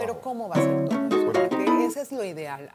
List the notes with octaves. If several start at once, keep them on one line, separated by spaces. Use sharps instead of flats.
D3 F#3 C4 E4 C#5
A3 A#3 C#4
G#3 D#4 F#4 G#4 A4
A2 F4 F#4 C#5 D#5 F5
C4 D#4 G4
B3 D#4 E4 A4 B5